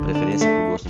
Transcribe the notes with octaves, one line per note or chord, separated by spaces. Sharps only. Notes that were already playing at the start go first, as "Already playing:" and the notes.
Already playing: D3
D4
A3